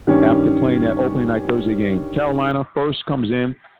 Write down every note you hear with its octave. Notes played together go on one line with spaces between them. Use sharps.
G2 D#3 G3 C#4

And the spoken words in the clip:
after playing that opening night Thursday game. Carolina first comes in,